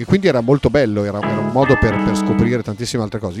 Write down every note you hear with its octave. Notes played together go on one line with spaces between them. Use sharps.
D2 G#3 E4 G#4
D4 D#4 G#4 A5
G3 B3 D#4 E4 G#4 A4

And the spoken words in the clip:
e quindi era molto bello era, era un modo per, per, scoprire tantissime altre cose